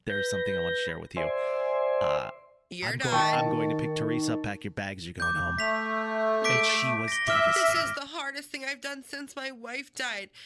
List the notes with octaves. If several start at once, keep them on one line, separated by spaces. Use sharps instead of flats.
B4 G6 A#6
C5 D5 E5 G#5 C6
D#3 A5 C#6
D6 G6
A3 B6 F7
D6 B6 D7
A#6 G7
E5 D6 F6